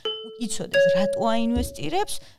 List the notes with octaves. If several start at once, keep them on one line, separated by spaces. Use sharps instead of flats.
A4
C#5 G#6 F7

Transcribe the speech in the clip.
იცოდეს რატო აინვესტირებს